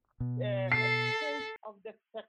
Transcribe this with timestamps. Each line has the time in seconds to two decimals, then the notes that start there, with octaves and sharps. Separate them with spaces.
0.20 B2
0.72 A4 C7